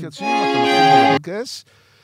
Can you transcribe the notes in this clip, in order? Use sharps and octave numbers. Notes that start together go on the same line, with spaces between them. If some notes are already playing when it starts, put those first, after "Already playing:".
C#4 F4 G#4 G#5
G5